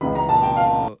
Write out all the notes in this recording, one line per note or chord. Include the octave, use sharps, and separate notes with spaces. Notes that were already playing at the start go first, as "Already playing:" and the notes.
C#2 C#3 E3 B5
A#5
A5
G5
F5